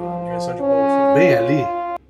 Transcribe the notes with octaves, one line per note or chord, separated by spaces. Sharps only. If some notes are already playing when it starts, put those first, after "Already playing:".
Already playing: F3
C#4
F4